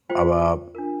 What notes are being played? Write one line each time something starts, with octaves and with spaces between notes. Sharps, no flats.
F4 C5 G5
D4 F4 A#4